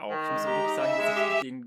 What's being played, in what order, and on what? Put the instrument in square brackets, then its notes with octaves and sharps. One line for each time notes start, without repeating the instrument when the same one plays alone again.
[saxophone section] D#3
G#3
[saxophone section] G4 [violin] A#5
[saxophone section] D#4
[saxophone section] C#3 [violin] E5
[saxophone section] G#3
G4